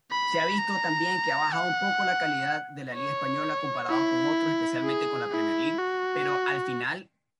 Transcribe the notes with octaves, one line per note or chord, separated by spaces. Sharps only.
B5
A#5
F#5
C#5
E4
G#4
E4
F#4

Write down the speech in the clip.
Se ha visto también que ha bajado un poco la calidad de la liga española comparado con otros, especialmente con la Premier League pero al final